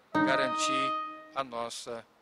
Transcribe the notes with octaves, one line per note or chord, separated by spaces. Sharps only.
D#4 D#5